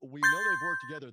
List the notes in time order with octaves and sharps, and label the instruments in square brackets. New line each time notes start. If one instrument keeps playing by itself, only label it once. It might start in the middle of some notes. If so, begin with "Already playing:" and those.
[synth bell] C6 G6 A6